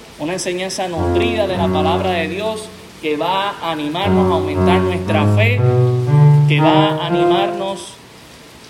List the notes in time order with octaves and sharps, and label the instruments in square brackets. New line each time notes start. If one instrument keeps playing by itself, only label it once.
[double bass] F2
F#2
F#2
F#2
G#2
B2
D3
D#3
F3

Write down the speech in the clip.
una enseñanza nutrida de la palabra de Dios que va a animarnos a aumentar nuestra fe, que va a animarnos.